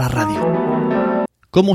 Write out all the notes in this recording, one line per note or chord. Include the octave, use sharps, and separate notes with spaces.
D#4
F#3 A3
E3
G3 B3
D#3
F#3 A3
G3 A3 C4